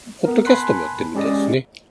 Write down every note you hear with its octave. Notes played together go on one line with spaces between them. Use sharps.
B3 A#4
G#5 A5 B5 C6 F#6
G#3 C#4 G4 G#4 D5 D#5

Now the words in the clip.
ポッドキャストもやってるみたいですね。